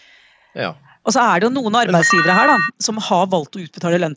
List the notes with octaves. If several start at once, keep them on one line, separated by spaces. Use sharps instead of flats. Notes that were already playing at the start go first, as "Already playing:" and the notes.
A#6
D6
F#6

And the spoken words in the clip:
Ja. Og så er det jo noen arbeidsgivere her da, som har valgt å utbetale lønn